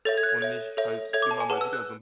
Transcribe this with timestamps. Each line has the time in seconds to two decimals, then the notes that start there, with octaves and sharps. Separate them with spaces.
0.05 A4 C#5 E5 A6
0.18 G#6
0.23 F#6
0.29 G#6
0.41 A4 C#5 E5
0.77 A4 C#5 E5
1.13 A4 C#5 E5 G#6
1.22 D6
1.31 A5
1.40 G#5
1.50 G#4 B4 F#5 A5
1.61 E6
1.73 F#6